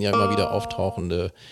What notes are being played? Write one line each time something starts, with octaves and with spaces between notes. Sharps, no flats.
A#3